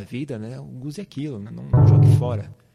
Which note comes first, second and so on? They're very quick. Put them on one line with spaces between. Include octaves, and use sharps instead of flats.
B2 D3 G#2